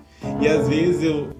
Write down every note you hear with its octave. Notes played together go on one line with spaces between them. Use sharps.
C#2 C#3 G#3
A3
F#2 D3 C#4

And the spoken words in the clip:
E às vezes eu.